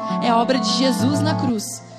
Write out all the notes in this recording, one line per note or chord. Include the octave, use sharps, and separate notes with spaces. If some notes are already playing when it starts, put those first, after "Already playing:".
Already playing: A3 D4 C#6
F#3
F#3
B3
B3 C#6
B3
D4
A2
A2
C#4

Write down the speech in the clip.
É a obra de Jesus na cruz